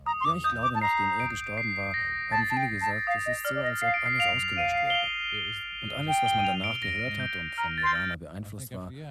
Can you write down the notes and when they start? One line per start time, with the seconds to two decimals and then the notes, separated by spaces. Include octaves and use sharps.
0.06 A#5 D#6
0.21 C6
0.25 D6
0.44 D#6 G6
0.63 D6
0.75 A5
0.82 A#5 C7
1.20 D7
1.58 C7
1.94 A#6
2.32 A5 A6
2.50 A5
2.57 G5
2.82 A5
3.07 F5 D#6
3.26 D#5
3.45 D5 F6
3.55 D5
3.63 D#5
3.82 F5 C7
3.94 D7
4.06 C7
4.19 F5 F7
4.57 F5 D#7
4.90 G7
4.95 F7
6.07 G5 G7
6.26 G7
6.39 D#7
6.45 F7
6.64 D7
6.83 A#6
7.20 G6
7.58 A#5 F6
7.78 A6
7.83 C6
7.87 G6
7.95 F6